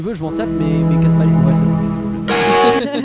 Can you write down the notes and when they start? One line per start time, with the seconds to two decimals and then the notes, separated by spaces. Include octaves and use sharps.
0.24 C2 E3 G#3
2.30 A#4 F#5 G#5